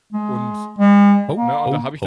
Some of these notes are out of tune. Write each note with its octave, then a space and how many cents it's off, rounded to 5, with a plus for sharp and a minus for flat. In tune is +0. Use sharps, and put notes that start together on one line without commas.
G#3 +20
G#3 -45
A#3 +30